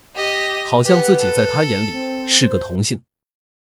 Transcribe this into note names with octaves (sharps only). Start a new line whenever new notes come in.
G4 D#5
G4 B4 F#5
A4
C4
C5